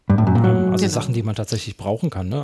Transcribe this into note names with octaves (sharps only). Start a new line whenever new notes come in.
G2
A2
F#2
A#2
F#3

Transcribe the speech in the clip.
Ähm, also genau. Sachen, die man tatsächlich brauchen kann, ne?